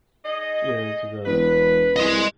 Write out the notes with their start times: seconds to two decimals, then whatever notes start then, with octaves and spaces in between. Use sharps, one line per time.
0.23 D#4 G#4 D#5
1.26 E1 B4
1.96 C2 D#5 C6